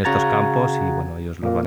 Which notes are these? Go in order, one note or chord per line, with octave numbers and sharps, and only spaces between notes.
C#3 F#4 F#5 A#5 G#6 A6
A#2 A#3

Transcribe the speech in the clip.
estos campos, y bueno, ellos los van